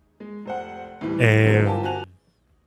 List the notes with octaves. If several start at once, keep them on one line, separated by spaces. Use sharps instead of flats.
G#3
F1 C5 F#5
D2 A2 E3 G3
D3 F3 F#3 B3 C4
E4 F4 G4 A#4 G#5 A5
C4 F#4 G#5 A5 F#6 F7